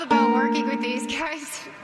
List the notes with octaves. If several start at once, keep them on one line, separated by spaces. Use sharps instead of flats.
A3 A#3 D4 A#4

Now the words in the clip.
about working with these guys?